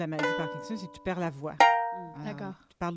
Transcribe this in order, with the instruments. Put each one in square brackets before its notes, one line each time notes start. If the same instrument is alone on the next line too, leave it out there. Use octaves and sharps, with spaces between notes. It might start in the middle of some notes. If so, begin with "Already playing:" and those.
[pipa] D4 B4
A#4 F5 G5 A#5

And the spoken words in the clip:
la maladie Parkinson, c'est que tu perds la voix. Hmm. D'accord. Tu parles